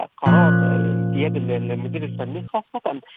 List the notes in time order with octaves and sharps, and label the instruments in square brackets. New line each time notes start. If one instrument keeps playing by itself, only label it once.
[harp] A#2 F3 C#4 F#6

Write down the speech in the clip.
قرار في يد المدير الفني خاصة